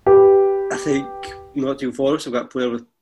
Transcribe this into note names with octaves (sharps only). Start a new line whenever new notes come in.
G4 B4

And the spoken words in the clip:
I think Nottingham Forest have got a player with